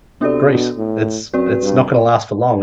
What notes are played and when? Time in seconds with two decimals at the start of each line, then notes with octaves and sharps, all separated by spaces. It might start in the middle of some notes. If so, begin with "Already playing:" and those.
0.21 C3 B3 D4 F#4 A4 D5
0.49 B2
0.78 A2
1.34 F#2 C4 F#4 B4 D5
1.62 G2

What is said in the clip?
Greece. It's it's not going to last for long.